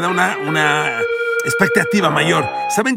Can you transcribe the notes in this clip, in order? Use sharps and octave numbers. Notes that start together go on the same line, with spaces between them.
G4
A#4
C2
G#5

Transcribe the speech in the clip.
da una, una expectativa mayor. ¿Saben